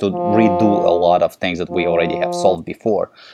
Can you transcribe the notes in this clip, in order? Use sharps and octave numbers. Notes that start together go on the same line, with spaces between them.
F3
F3